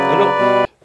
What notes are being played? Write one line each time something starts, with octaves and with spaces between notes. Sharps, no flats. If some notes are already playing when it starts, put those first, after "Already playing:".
Already playing: C#3 F#3 B4 D5
B2 G3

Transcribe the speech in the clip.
Alors,